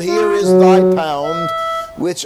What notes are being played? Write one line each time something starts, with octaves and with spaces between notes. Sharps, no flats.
F4
F#3
E5